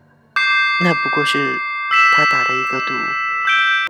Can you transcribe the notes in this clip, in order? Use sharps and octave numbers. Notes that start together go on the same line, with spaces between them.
D6 G6 C7
E6 B6 E7
E6 G6 D7 G7